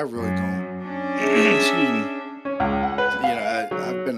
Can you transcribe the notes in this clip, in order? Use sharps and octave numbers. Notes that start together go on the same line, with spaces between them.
F#2
C#4 D4
G#4 E5
C#4
C#2
F#5
B4
F5
F#3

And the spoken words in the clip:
really don't. excuse me. You know, I, I've been